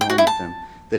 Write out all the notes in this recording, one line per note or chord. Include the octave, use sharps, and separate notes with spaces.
G5
F#4
E4
A5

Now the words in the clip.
home with them, that